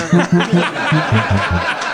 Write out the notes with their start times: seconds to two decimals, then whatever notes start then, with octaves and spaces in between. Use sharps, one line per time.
0.13 F3
0.32 F3
0.53 F3
0.92 D#3
1.12 A2
1.30 G2
1.51 F2